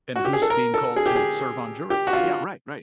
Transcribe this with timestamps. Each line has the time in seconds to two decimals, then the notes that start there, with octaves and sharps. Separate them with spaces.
0.16 F#4
0.25 G4
0.33 G#4
0.42 A4
0.50 A#4
0.74 A4
0.96 G#4
1.06 G4
1.16 G#4
1.90 G4
2.07 F#4
2.13 F4